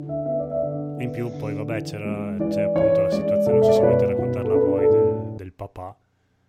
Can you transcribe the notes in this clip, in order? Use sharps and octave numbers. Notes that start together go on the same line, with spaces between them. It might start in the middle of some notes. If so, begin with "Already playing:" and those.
Already playing: D3 E4
E5
B3 E5
D5
E5
D3
B3
D3
E3
G#3
E3 D5
E3 C#5
G#3 D5
B2 A4
E5
D5
C#5
B2 B4
B2
A4
D4 B4
A4
A2